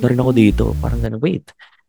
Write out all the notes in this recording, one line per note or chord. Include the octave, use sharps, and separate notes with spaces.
C4
A#1
D2
A1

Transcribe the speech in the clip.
na rin ako dito. Parang gano'n, wait.